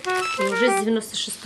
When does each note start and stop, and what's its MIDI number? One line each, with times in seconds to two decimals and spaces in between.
0.06 0.19 66
0.22 0.36 88
0.38 0.47 72
0.51 0.66 70
0.67 0.79 67